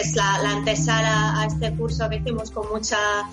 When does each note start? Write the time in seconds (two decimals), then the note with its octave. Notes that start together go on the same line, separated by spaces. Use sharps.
0.05 D#3
0.42 C#4
0.78 D#3
1.15 D#3
1.52 C#2
1.89 C#2